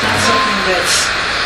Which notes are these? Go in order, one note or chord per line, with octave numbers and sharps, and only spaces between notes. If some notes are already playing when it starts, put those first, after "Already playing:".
B3
D#4
C#3
D#4
C4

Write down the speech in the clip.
not something that's